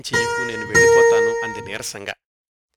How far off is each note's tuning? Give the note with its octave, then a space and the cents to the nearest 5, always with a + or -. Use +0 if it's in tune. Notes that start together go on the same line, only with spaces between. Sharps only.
A#4 +20
A#4 -5